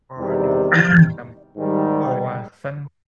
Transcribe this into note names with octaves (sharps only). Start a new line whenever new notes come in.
E2 C3 D#3 G3
G#2 D#3 G3